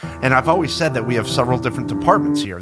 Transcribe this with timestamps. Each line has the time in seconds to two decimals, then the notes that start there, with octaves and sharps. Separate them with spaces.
0.03 E2
0.24 E2
0.45 E3
0.66 E3
0.88 C3
1.08 E3
1.30 E2
1.51 E2
1.73 G2
1.94 G2
2.15 D3